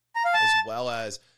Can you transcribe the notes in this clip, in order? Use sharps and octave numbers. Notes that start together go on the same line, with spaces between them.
A#5
F5
A5